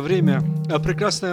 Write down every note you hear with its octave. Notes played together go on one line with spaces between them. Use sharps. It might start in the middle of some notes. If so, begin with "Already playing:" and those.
D3
F#3
D#3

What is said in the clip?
время. А прекрасное